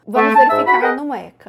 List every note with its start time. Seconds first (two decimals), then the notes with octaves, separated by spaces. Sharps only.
0.16 A3
0.35 A5
0.50 G#2 E5 E6
0.67 F#4 B5
0.81 G#4 A#4 B4 D#5 F#5 G5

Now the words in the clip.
Vamos verificar no ECA.